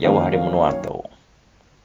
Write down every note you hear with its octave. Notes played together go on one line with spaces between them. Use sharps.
F#2 D#3 A#3 C#4 F5
C#5